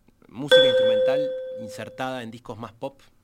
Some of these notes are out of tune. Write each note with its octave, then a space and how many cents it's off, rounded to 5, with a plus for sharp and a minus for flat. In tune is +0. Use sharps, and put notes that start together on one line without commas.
C5 -20